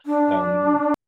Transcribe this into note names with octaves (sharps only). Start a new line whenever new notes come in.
D4